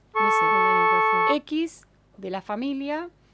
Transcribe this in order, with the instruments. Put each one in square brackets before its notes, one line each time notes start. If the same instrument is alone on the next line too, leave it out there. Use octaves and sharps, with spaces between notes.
[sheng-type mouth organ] A4 C#6